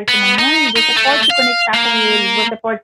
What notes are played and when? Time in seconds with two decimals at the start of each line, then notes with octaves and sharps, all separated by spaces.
0.08 B3
0.39 D#4
0.76 D#4
0.97 A3
1.31 F5
1.74 A#3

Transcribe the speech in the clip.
e essa mamãe, você pode se conectar com eles, você pode